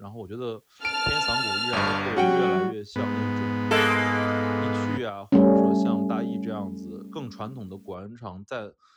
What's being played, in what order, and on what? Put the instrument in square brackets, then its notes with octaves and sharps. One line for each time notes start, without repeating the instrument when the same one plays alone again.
[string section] A5 F6 [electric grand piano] D7
[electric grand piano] G1 G2
[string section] F#3 G3 [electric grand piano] C#4 F#5 G5 [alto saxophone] F#4
[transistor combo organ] G#2 B3
[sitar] G#3 A#3 A4
[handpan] G3 A3 C#4